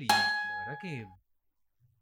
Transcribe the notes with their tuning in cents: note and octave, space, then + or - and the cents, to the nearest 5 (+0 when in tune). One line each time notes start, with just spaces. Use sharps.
G#5 +15